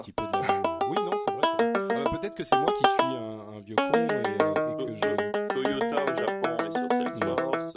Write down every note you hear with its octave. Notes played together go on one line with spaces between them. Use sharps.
E4
G4
G4
E4
G4
G#4
G#4
G4
E4
A#3
G3
A#3
E4
G4
G#4
G4
E4
C#4
A#3
G#3
G3
D#3
D#3
G#3
G#3
G#3
G3
G#3
A#3
G3
E3
G#3
G3
E3
E3
B3
B3
E3
E3
E3
E3